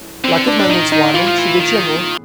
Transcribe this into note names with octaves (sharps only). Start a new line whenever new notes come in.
D3 C4
D4
D4
D#3 D#4
D#4
E3 F4
F3
E3
D#3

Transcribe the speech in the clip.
la cât mai mulți oameni și, de ce nu,